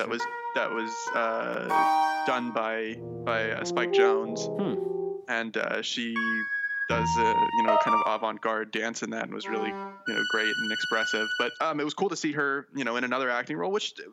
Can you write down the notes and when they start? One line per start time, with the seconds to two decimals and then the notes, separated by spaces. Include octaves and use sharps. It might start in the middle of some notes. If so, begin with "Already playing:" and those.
0.20 A#4
1.07 B4
1.70 D#4 G5 C#6
2.88 E2 A#2
3.56 F3
3.90 G4
4.23 C3 E3 G#3
4.62 F3 F#4 G4
6.16 C#6 G#6
6.90 E2 A#5
7.68 D#5 E5
7.87 D6
9.44 G3
10.06 F#6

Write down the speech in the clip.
That was that was uh, done by by uh, Spike Jonze Hmm. and uh, she does a you know kind of avant-garde dance in that and was really you know great and expressive. But um, it was cool to see her you know in another acting role which